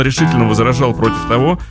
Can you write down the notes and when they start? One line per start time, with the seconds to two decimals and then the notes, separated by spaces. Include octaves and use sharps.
0.17 E2
1.04 D4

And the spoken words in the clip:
решительно возражал против того,